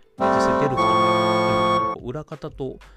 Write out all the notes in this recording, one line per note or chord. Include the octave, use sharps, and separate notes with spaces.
G3 A3 C4
A2 F3 C#6